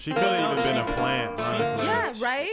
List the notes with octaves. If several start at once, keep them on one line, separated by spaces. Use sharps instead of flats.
C4
F3 A#3
A2
F3 A#3
A3
A2
A#3 D4
G2 A#3
G2
F3 A3
D3 A#3
F3 A3